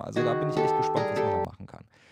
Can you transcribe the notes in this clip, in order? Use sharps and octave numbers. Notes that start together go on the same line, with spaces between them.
D#3 F#4 G#4
B3 G4 A4
G3 G#4 A#4
G4 A4